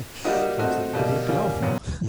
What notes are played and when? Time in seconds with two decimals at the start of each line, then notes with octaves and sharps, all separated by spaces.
0.25 G3 A#3 D#4 F#4
0.58 A3 C4 D#4 F#4
0.93 B2 G3 A#3 D#4
1.28 D#3 G3 A#3 C#4
1.62 A#2 F#3 B3